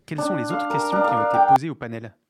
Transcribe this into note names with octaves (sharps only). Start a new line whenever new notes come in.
D4
F5
A#4
D4
F5
F5
G5